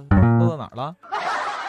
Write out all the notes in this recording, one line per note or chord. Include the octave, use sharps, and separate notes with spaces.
G2
F#2
A#2